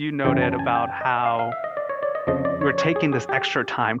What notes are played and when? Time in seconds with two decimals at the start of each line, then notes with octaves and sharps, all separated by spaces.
0.24 F#2 C#3 E3 G5
0.42 A5
0.59 G#5
0.75 G5
1.01 D#5
1.26 F5
1.39 F5
1.52 E5
1.64 D#5
1.77 D5
1.89 C#5
2.03 D5
2.15 D#5
2.27 F2 C#3 F3 D#5
2.45 D5
2.61 C#5
2.78 C#5
2.96 G#4
3.12 G#4
3.29 G4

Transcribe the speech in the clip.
you noted, about how we're taking this extra time